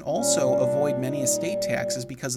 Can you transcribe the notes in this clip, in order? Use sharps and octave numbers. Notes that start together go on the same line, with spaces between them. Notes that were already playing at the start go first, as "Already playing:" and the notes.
C4
A#2 G3 C#4
C#4
D4
A#2 G3 D#4